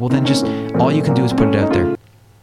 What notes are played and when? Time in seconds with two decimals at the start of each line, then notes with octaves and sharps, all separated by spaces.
0.09 C3 D#3 A#3 C4
0.25 C#4
0.42 A2 A3
0.74 A#2 F3 A3 C4
1.07 A#2 F#3 A#3
1.31 C4
1.38 A2 A3 C#4
1.61 D#4
1.70 C#3 A3 F4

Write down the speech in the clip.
Well, then just all you can do is put it out there.